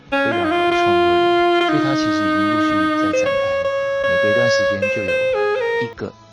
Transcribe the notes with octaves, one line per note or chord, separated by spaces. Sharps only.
C#4
F4
D#4
F4
F4
F4
D#4
C5
C#5
C#5
C#5
C5
C5
G#4
C5
A#4